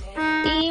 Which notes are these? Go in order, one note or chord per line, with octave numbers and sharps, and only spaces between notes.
D#4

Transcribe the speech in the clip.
Y